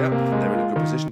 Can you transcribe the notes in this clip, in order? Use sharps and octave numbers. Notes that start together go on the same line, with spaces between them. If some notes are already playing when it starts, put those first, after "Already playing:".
Already playing: C3
A#3
G#3
F4
D#3